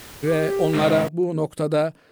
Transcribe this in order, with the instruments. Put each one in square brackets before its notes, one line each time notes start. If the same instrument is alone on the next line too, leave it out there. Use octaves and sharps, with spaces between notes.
[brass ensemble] G4
[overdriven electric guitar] C#2 G#2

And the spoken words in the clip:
ve onlara bu noktada